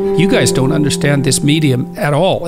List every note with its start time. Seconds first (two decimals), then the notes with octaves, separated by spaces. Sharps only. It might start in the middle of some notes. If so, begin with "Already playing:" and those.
Already playing: G3
0.30 F3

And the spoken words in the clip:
you guys don't understand this medium at all.